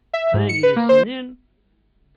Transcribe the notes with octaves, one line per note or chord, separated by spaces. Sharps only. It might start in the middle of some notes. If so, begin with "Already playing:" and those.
E5
G#2
C#7
B4
A#3
C5